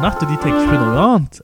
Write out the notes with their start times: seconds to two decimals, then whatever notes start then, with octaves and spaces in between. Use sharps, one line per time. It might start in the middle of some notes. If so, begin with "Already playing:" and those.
Already playing: F3 C4 F4
0.16 A4
0.42 C4 D4
0.67 F4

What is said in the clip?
natt, og de tenker ikke på noe annet.